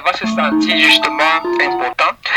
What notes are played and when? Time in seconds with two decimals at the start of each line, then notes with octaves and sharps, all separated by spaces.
0.24 A3
0.52 D#4
0.71 E5
0.88 A5
1.02 D#6
1.22 A#5
1.45 F4
1.63 F#5